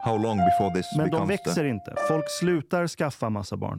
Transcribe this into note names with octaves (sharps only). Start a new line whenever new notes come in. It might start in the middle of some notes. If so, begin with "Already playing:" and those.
Already playing: G5
F5
D5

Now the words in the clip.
how long before this Men de växer the... inte. Folk slutar skaffa massa barn.